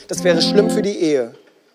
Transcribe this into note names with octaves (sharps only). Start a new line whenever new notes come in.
F3 C4
A3 C#4 F4
F3
A3 C#4 F4